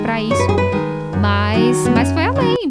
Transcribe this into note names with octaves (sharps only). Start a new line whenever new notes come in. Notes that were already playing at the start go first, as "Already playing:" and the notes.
Already playing: D#3 G#3
F#2 C#5
B4
G#4
B4
D#3 G#3
F#2
D#3 F#3
B3
F#2 C#4
D#3 F#3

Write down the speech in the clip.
para isso. Mas, mas foi além.